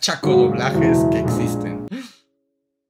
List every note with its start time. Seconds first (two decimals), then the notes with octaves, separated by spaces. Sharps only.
0.23 G#1 F#2 C#3 G#3 F#4
0.73 F#1 E2 B2 G#3 E4
1.24 A#1 A#2 G#3